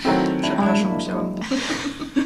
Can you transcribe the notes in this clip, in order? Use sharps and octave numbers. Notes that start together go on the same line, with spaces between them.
D#3 F#3 A3 C4 E4 F#4
D4 E4
D4 E4
G#3 A#3
F#3 G#3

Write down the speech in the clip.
Przepraszam, On- musiałam.